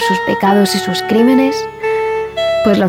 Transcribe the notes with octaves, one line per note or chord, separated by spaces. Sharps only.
A#4
F#4
A4
A4
E5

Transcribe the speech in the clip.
sus pecados y sus crímenes? Pues lo